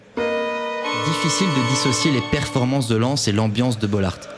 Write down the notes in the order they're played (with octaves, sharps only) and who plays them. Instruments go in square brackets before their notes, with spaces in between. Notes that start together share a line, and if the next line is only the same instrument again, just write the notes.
[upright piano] A#3 [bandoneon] B4 [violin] D#5
[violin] D4 C#6 [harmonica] A4 C6